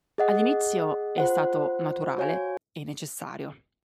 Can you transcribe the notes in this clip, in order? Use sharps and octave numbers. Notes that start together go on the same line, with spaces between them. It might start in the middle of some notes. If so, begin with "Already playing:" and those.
G#4 D#5 F#5
F4 C5 F#5
F#4 C#5 F5 G#5